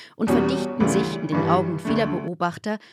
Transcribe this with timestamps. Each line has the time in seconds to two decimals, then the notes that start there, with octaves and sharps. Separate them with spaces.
0.27 E2 B2 G3 C#4 F#4
0.80 D2 C#3 E3 G3
1.32 G2 E3 G3
1.85 D2 D3 A3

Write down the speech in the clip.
und verdichten sich in den Augen vieler Beobachter